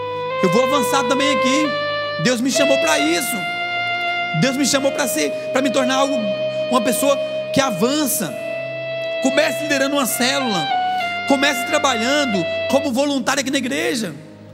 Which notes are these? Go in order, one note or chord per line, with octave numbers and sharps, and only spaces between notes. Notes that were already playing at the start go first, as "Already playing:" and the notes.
Already playing: B4
C5
B4
C5
D5
E5
F5
D#5
E5
F5
G5
F#5
F5
F5
E5